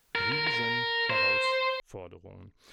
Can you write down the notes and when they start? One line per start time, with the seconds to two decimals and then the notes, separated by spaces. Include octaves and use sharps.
0.15 A#4
0.32 A#4
0.47 A#4
1.10 C5